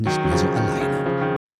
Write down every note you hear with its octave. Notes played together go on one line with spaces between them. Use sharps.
D#3 F#3
F#3
C#3 F3
D#3
C#3
C#3 F3
D#3